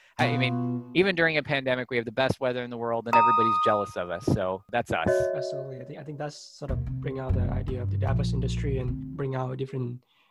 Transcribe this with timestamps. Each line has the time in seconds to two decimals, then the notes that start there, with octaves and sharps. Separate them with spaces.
0.19 B2 F4 F#4
3.13 A#5 D#6
5.07 F#4 C#5 D#5 E5
6.69 D#2 B2
6.86 C3
7.29 F1 F#2
7.68 G2
8.07 A#1
8.83 D2 C4